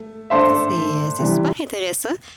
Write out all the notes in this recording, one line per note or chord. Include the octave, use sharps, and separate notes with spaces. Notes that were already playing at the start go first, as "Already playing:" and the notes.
Already playing: A3
A3 D4 A4 C5 E5
C3 E3 G3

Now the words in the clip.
C'est euh, super intéressant.